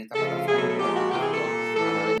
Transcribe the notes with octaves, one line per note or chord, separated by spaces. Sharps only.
C#3 F3 A3 A4
F4
F4
B2 F#3 A3 G#4
A4
A4
A#2 F3 G#3 G4
F#4
C3 E3 G3 G4
G#4
A4
A#2 G3
A2 E3 G3 A4